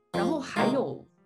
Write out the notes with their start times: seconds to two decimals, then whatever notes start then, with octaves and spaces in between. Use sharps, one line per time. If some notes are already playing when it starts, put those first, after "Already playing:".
0.14 F2 F3
0.56 C3 D#3 G#3 A#3 F4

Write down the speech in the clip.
然后还有